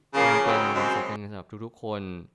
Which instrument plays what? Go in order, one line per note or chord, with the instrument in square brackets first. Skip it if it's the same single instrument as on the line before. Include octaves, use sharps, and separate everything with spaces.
[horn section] C#3 F3 A#3
F#2 C#3 G#3 C4 C#4
F#2 C#3 G#3 C4